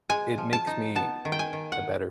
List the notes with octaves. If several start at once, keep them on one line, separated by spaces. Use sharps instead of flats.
G#3 G#5
F3
A5
D#4
B3 A5
D#3
G5
G#5
D#3
F#5